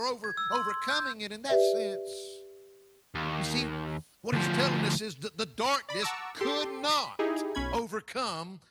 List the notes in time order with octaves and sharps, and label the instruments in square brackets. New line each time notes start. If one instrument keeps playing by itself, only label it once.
[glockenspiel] G#6
E6
C6
G6
[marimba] G4 B4 D5 E5
[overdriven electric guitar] D#2
D2 F3
[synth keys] D5 B5
F#5 A5 A#5 C#6 D6 E6
G4 A4 C6
B5
D#4 E4 G4 G#4
B1 C#4 B5 G#6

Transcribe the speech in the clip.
over, overcoming it in that sense. You see, what he's telling us is that the darkness could not overcome